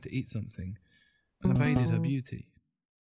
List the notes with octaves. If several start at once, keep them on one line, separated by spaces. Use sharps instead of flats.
F#3
B2
B3
B2
E3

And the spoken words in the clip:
to eat something, and evaded her beauty.